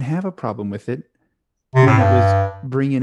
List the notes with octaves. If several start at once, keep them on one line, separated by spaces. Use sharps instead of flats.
C3
A2
G2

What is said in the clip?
have a problem with it when it was bringing